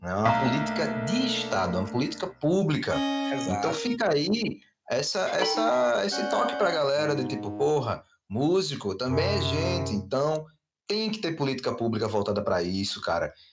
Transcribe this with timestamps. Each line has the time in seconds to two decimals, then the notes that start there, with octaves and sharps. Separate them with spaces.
0.25 B1 A3 A#3 D4 F5 A#5
2.91 C#4 D#5
3.63 A#4
5.27 F5
5.39 D#3 A4 G5 B5
5.56 D#4
5.71 E5
6.12 C#4 D5 F#5 G6
6.96 G#2 D#4
9.07 F#2 C3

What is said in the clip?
É né, uma política de Estado, uma política pública. Exato. Então fica aí essa, essa, esse toque para a galera de tipo, porra, músico também é gente, então tem que ter política pública voltada para isso, cara.